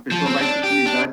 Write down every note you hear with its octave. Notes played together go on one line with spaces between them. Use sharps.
F3
C4
D4
G4
D4